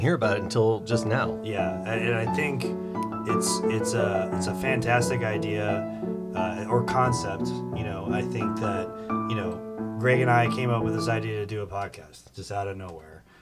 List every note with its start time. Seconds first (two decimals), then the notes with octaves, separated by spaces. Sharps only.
0.23 A2 B4
0.57 A3
0.91 A2 D5
1.25 A3
1.58 F#2 E5
1.93 F#3 A3
2.27 F#2 A5
2.62 F#3 A3
2.95 A2 B5
3.12 E6
3.29 F#3 D6
3.33 A3
3.46 B5
3.63 A2 A4
3.80 B4
3.97 F#3 A3 D5
4.14 E5
4.32 F#2
4.66 E3 A3
4.99 F#2 B4
5.34 E3 A3
5.69 A2 E5
6.02 F#3 A3
6.36 A2 A5
6.70 F#3 A3 B5
6.88 A5
7.05 E2 B5
7.39 B2 F#3
7.72 E2
8.07 B2 F#3
8.41 A2 E6
8.64 E6
8.76 A3
9.10 A2 D6
9.44 A3
9.78 A2
10.12 E3 A3
10.46 A2 D6
10.80 E3 A3
10.98 D6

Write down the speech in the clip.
hear about it until just now. Yeah, and I think it's it's a it's a fantastic idea uh, or concept. You know, I think that you know Greg and I came up with this idea to do a podcast just out of nowhere